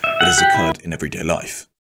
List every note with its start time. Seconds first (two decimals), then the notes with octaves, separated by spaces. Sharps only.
0.04 E5
0.21 F#5
0.38 G4
0.54 E4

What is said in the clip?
that has occurred in everyday life.